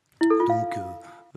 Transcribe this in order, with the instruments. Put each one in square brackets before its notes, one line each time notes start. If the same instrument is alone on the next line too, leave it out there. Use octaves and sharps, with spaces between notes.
[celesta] E4
A4
F4
F5